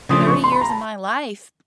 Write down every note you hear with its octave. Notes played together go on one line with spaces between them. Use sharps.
C#3 F3 A3 D4 D#6
C#6
C6
B5
A#5
A5